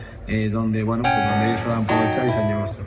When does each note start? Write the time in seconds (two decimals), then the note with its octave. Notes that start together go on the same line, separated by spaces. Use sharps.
1.04 C#4 F#5 G5
1.28 D#1
1.89 F#3 D#4 D#5 G5 A5
2.28 E4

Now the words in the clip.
eh, donde, bueno, pues donde ellos lo han aprovechado y se han llevado los tres